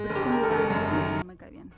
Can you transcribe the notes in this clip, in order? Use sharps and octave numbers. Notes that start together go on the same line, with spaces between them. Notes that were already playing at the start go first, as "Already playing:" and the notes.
Already playing: G#3
F#1
G4
F#1 A#4
A4
F#1
F#2
D#3